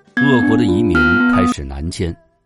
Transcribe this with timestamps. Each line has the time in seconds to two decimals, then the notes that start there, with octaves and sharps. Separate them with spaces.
0.17 B3 G#6
0.43 D4
0.68 F4
0.94 B3 F6
1.20 B3
1.33 D#6